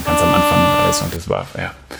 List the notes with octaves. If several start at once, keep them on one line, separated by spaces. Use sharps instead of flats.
D4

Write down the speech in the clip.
Ganz am Anfang war das und das war, ja,